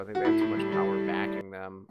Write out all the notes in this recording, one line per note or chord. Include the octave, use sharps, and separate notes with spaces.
F#4
A2 E4
A2
G3
G3